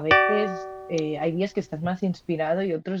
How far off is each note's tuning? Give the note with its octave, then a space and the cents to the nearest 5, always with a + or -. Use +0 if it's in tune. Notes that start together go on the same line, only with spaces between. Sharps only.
F#4 +45 D5 +0